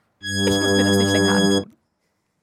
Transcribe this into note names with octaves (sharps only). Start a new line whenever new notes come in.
G2 G#6